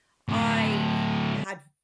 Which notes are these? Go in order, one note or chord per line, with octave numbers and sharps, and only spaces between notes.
A2 D3